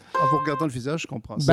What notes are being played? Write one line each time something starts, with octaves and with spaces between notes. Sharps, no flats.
C5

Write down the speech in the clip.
En vous regardant le visage, je comprends ça.